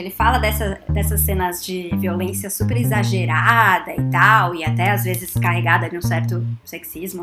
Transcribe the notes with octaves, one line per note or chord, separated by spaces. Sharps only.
D2 D3
D#2 D#3
G2 G3
G#2 G#3
A#2 A#3
C3 C4
A#2 A#3
C3 C4
A#2 A#3
A#2 A#3
A#2 A#3